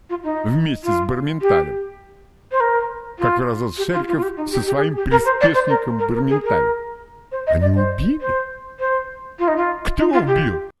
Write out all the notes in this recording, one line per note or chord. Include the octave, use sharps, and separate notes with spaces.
F4
D#4
F4
G4
C5
A#4
F4
G4
F4
F4
F4
G4
D#4
G4
G4
G#4
G4
G4
A#4
C5
D5
C5
A#4
A#4
A#4
G#4
A#4
C5
D#5
D5
C5
C5
C5
F4
D#4
F4
D#4
F4
G4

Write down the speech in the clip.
вместе с Барменталем. Как выразился Шериков со своим приспешником Барменталем. Они убили? Кто убил?